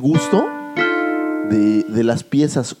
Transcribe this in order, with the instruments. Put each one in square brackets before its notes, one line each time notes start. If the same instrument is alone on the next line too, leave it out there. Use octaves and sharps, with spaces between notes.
[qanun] D4 B4 D5
[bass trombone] D#4 [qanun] F4 A4 G5 [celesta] F6 B6 C#7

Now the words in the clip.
gusto de, de las piezas